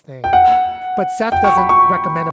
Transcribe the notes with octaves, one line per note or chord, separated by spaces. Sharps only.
G5
F#5
G5
C#6
B5
C#6